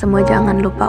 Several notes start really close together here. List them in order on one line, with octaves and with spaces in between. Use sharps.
C#4 A#3 A2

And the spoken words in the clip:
semua jangan lupa